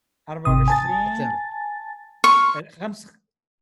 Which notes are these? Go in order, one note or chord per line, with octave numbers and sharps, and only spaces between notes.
G#1 C3 D#6
G#5 A5 A6
C6 C#6 F6